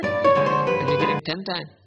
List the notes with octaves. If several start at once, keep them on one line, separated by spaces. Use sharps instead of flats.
G2 D5
C#5
D3 F3 G#3
C5
G2 B4
B4
D3 F3 G#3